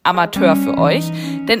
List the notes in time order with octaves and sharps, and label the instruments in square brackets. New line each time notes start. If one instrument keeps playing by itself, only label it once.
[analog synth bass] G#3
[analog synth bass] G3 [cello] C#4
[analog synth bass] E3 [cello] D#4
[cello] C#4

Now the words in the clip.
Amateur für euch. Denn